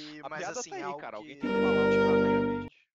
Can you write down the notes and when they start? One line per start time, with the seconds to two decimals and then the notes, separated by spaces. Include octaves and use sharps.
1.43 G1 A#4